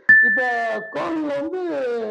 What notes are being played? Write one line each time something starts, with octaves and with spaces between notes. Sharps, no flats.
A6